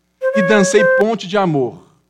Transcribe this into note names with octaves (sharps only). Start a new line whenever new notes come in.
C5
C#5
C5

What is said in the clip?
e dancei Ponte de Amor.